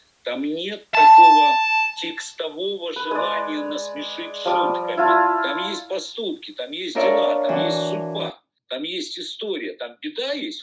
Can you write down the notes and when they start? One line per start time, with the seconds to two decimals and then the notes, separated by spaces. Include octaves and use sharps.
0.95 A5
2.96 B4
3.11 G#3 D5
4.45 F3 G3 D6
4.97 E4 F4 A5
6.95 D4 F4 A#4 C#5 D5 E5
7.49 E3 D4 F#4